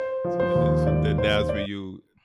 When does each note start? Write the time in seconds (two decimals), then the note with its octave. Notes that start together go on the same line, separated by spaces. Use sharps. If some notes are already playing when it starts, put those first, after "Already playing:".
Already playing: C5
0.24 F3
0.40 C5
0.55 D#2
0.87 D#2 D5
1.18 D#2 C5
1.49 D5